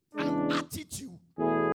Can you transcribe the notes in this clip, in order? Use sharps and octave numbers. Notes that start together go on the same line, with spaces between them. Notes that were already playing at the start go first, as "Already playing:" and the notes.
E2 C#3 G#3 D4
E2 B2 A3 E4 G#4